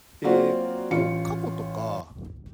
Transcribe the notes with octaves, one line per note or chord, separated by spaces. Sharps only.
F#3 A#3 C4 F4 F#4 D5
A1 F4 C#7